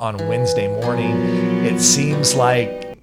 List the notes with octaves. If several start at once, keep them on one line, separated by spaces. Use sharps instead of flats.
E3
A#2 F3 F#3 B3 G#4 C6
B2 G3 D#4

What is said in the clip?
on Wednesday morning, it seems like